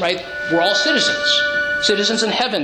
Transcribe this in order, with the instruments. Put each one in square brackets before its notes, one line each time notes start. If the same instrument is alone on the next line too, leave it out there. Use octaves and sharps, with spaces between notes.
[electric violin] D5 F#6